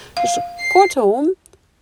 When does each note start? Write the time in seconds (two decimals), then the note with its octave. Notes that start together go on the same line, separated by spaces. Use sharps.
0.17 F5
0.58 C7